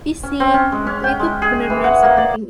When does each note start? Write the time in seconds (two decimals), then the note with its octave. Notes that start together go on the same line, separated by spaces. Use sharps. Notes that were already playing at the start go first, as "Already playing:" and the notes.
0.23 C#4
0.40 C4
0.54 C#4
0.72 G#3
0.87 C#4
1.04 G5
1.20 G#3
1.42 G#4
1.70 E3
1.84 F#5
2.03 A#3
2.18 D5